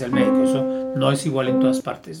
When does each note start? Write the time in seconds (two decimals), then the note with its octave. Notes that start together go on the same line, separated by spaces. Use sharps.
0.13 C#4
0.19 C4
1.46 C4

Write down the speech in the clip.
el médico. Eso no es igual en todas partes,